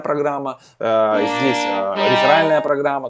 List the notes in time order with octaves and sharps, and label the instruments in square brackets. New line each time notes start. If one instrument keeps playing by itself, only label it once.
[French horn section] A#3 D4
[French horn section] G3 [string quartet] D#4 G#4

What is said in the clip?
программа, а, здесь а, реферальная программа,